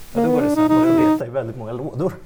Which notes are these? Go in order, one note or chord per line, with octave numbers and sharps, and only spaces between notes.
A#3
B3
D4
D#4
D#4
E4
D#4